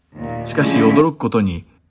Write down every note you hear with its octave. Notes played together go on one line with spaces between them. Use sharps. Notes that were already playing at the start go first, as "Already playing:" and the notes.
D#2 A#2
D3 F3 G#3 A3 C#4 E4